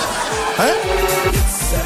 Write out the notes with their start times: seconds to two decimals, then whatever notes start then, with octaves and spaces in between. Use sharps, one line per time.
0.21 A4 G5 G#5
0.74 F#4 G4 C#5 A#5 C#6 E6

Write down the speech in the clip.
Ha?